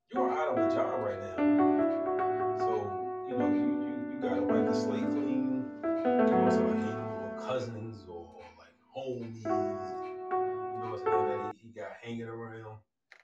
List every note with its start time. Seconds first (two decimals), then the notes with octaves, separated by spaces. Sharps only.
0.16 F#4
0.57 E4
1.38 D4
1.58 F#4
1.79 E4
2.06 F#4
2.19 F#4
2.40 F#4
2.60 F#4
3.31 B3
3.40 D4
4.22 B3
4.30 D4
4.36 B3
4.49 A3
4.57 B3
4.67 A3
5.03 D4
5.83 E4
6.05 B3
6.19 A3
6.32 F#3
6.47 A3
9.45 E4
9.49 F#4
10.31 F#4
11.06 A4
11.12 F#4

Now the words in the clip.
You are out of a job right now. So, you know, you you you got to wipe the slate clean. You know, so like ain't no little cousins or, or, like homies. You know what I'm saying that he, he got hanging around.